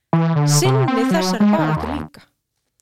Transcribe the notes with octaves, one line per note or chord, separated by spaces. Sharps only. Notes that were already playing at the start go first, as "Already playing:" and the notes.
E3
D3
C3
C4
F#3
G#3
D#3
D#2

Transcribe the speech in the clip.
sinni þessari baráttu líka.